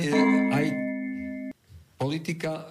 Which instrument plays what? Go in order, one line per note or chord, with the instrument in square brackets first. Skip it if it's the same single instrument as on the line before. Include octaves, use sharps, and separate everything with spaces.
[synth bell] G#3 C4 D#5 A6 C7 C#7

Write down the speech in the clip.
E, aj politika